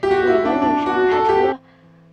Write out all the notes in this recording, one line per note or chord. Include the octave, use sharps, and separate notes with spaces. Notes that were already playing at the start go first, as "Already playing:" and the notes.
G4
F#4
E4
D4
D4
F#4
A4
G4